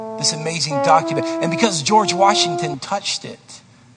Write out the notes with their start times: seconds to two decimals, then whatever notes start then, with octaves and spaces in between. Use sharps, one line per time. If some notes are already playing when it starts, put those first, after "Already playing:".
Already playing: A3
0.71 C#4
1.01 E4
1.88 F4